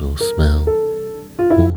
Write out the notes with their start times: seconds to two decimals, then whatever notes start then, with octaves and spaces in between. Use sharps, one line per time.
0.21 A#4
0.67 A4
1.39 F4
1.50 E4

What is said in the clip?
or smell, or